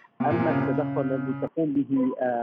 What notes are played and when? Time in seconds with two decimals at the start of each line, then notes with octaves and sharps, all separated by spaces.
0.20 C3
0.30 A#2
0.40 C3
0.50 C#3
0.60 C#3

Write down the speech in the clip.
أما التدخل الذي تقوم به